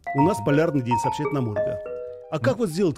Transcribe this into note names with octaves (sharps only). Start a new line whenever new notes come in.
F5
A#5
C5
A#5
A5
G#4
D#5
B4